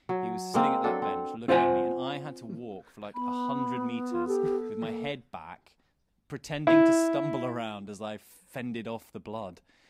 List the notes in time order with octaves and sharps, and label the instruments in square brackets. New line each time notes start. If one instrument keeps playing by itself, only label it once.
[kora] F#3
G#3 A#3 C4
F#3 D4 A4
C4
[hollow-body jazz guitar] C4 F4 C5 E5 F#5 G#5
[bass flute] B3 [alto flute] B5
[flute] F4
[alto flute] G4 [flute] A4
[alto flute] A#3
[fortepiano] E4